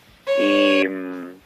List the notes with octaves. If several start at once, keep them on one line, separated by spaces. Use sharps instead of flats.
C#5